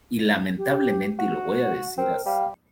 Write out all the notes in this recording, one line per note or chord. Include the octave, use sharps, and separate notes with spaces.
G4
F#4 F#5
C4 A#4
G3 F5